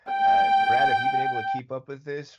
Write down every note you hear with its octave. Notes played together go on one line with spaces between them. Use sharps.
G5